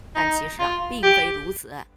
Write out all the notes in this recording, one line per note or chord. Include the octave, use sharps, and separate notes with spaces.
D#4
F4
G4